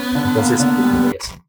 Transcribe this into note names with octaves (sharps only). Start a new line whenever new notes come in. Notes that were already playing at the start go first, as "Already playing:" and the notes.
Already playing: B3 C#4
D3
A#3
D3
G3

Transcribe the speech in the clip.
entonces pues me voy así.